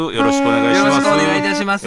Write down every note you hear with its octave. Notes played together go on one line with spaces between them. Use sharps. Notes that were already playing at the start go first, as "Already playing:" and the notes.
C#4
D4